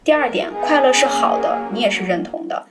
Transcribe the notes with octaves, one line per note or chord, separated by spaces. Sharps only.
A#4
B3 D#4 G#4
A#3 C#4
F#3 A#3
F#4